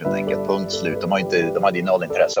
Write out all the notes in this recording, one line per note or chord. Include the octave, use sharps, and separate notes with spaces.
G1 G2 G3 B4 E5
A4 D5
A4
B4
A4
G4 B4
G4 B4
A4 D5